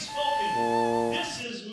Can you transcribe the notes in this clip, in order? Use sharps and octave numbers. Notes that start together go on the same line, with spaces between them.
A5
A#2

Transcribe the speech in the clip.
spoken. This is